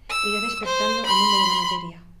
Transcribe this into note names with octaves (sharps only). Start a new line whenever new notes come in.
E6
C5
B5 C6